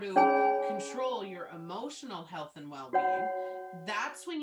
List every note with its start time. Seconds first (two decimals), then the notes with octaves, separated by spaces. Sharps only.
0.16 C#4 G#4 C#5 G#5 B5
2.93 F#4 C#5 F#5 B5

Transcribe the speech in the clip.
to control your emotional health and well being, that's when